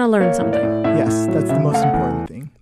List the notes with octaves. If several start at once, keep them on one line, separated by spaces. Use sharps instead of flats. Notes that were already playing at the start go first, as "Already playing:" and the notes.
A#3 C#5
A2
D5
A2
A2 E5
A2
F#3
C#3 E5
A3 F5
F#5
E2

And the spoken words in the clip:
to learn something. Yes, that's the most important thing.